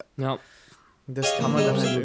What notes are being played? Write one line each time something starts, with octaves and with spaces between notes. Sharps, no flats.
G4 G#4 C#5 D#5 F5
A1 A#3
G3 G#3 D#4
C2
G#4 E5 F5 G5